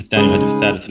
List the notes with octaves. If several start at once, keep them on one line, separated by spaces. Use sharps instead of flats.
C#3 G#3 D#4 G#4 B4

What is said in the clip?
الثاني والهدف الثالث